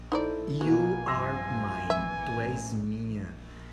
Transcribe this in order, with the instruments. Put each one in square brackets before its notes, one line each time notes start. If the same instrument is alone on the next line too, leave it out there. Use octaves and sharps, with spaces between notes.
[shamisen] D#4 C5 D5 [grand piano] E4 A4
[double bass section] B2 A#3 B3 [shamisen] F#4 [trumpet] G#5
[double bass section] G2 C3 F3 [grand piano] C6 E6 A#6
[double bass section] G#1 E3 [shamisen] E5
[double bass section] A1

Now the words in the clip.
You are mine. Tu és minha.